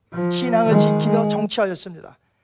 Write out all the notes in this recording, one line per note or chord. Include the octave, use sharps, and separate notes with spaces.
F3
D#3 G#3
G#3